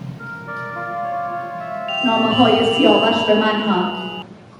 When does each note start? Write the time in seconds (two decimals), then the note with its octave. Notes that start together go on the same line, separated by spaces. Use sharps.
0.19 A#4
0.47 D5
0.76 F4
1.04 C#5
1.32 F4
1.60 E5
1.88 G4 F7
2.16 D5
2.31 F#7
2.45 G4
2.73 E4 F7
3.02 C#4
3.29 E4
3.57 B4
3.86 G#4